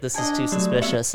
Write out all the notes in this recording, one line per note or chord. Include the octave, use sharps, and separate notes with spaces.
D4 G#4 D#5 A5 G#6
F#3 A3 G4 D5
B3 C4 E5 C#7